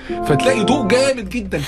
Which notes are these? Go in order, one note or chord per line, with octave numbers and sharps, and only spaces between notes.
A3 F4
C4 F4
A#2 A4